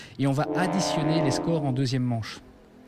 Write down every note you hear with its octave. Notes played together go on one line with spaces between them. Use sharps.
F2 D3 D#4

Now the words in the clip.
et on va additionner les scores en deuxième manche.